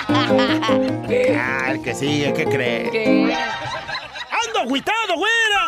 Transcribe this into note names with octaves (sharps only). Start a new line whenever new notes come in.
A#2 D4
G#3 C4
A#2 D#4
G#3 C4 D4
A#2 D#4
D4
G#3 C4 D#4
A#2 D4
F3 A#3
A#2 D#4
F3 A#3 G4
A#2 G4
F3 A#3 G#4
A#2 G#4
F3 A#3
D2 A#4
D#3 G3 C4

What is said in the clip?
Ah, el que sigue, ¿qué cree? ¿Qué? ¡Ando agüitado, güera!